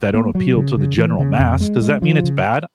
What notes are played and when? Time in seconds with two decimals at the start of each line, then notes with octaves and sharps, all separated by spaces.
0.14 A#3
0.35 F#3
0.56 C#3
0.77 C#3
0.98 E3
1.19 C#3
1.40 F2
1.60 G#3
1.82 G#3
2.02 F3
2.24 C#3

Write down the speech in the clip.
that don't appeal to the general mass. Does that mean it's bad?